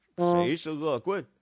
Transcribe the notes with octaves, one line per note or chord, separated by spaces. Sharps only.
F3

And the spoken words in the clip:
谁是恶棍？”